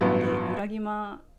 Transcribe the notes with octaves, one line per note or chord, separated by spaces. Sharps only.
A1 G2 F#3 B3